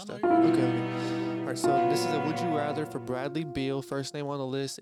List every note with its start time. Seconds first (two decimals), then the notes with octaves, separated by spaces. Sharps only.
0.23 F4
0.30 B2 G3 B3 D#4 E4
1.64 A#2 F#3 B3 F4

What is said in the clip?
no, stuff. you're good, you're okay, okay. All right, so this is a would you rather for Bradley Beal. First name on the list